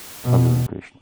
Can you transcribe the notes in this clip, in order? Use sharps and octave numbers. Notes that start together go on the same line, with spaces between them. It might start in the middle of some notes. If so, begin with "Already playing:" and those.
B2